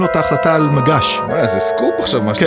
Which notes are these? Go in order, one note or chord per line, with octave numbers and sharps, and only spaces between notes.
B4 C5 E5 F5
G#2 B2 G3 A3 A#5 D#6
A3 A#4 C#5 F#5
A2 G3 D#4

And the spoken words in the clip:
לו את ההחלטה על מגש. וואלה, זה סקופ עכשיו מה שאתה